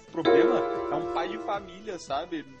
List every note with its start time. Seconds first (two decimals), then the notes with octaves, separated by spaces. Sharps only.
0.25 E4 F4 G4 G#4 A#4 C#5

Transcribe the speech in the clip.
O problema é um pai de família, sabe?